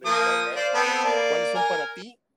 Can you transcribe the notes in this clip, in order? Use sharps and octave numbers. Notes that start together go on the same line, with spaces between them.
F3 A#3 D#6
C5 D5 F5
B3 C4 A4
A#3 D5
A#4 G#5